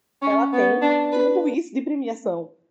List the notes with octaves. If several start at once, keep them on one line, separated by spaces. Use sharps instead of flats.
C#4
B3
D4
B4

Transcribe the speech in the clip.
ela tem tudo isso de premiação.